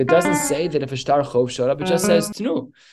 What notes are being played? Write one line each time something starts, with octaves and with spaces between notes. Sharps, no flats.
F4
D4
C#4
F#3
G#3